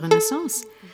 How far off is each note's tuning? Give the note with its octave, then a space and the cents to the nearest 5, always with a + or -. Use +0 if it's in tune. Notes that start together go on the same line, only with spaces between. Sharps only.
A4 -20